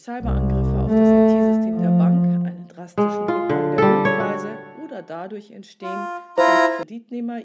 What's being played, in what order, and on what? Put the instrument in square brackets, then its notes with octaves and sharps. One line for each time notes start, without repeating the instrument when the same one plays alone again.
[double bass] C2
A3
F3
[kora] G#3
F4
D3
G3 A4
C#5
F#4
[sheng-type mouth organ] F4
[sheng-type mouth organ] E4 F4 A#5 [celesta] C5